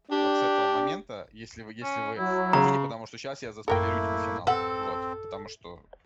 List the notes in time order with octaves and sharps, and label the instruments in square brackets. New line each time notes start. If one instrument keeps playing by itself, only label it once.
[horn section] D4 G4
[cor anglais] C#4
[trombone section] F#3 [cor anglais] E4
[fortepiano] C#3 [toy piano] A#5
[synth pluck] A1 F#2 [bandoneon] A3 A#3 E4 [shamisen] A4 A#4 G5
[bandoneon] C4 [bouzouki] A4 [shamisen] B4 F#5